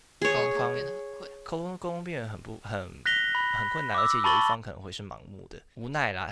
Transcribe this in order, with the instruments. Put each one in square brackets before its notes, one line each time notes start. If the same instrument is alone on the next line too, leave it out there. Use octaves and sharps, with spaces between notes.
[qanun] G#4 C#5
[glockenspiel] F#6 A#6 B6 F7 G7
B5
D6 E6
A5 B5 C#6 A6 F#7 G7